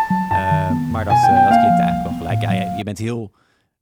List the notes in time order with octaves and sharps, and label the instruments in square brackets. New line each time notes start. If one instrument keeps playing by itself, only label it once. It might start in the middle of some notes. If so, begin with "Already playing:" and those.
Already playing: [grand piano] A5
[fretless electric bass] F#3
[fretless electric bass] F#2 [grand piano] A5
[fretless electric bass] D#3
B3
F#2
[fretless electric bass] B2 [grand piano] G#5
[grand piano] G5
[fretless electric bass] B3
[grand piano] G5
[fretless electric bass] A#3 [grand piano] F5
[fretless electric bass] F3
C2
B3
A2
F#3